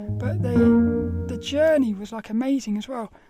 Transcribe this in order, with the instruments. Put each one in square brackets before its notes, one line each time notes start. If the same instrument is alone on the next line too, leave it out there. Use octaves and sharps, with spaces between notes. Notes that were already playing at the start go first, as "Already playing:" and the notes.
Already playing: [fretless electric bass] G#3
G#2
G#2
F3
[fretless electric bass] F2 [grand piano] A#3
[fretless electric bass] F2
D4
F2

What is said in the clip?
but they the journey was like amazing as well.